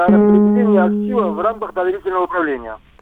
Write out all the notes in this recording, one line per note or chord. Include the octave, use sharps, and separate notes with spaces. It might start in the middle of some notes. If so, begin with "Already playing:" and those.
G#3